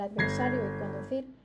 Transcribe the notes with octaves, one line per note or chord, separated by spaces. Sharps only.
G1 G#6 A#6 C7